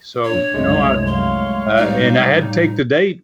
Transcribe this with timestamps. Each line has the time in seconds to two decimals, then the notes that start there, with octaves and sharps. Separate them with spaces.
0.25 D4 C#5
0.54 C2 F#2 G#3 A3
1.06 C#5 F5 C6
1.77 A2 G3 D#4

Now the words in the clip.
So mm-hmm. you know, I uh, and I had to take the date.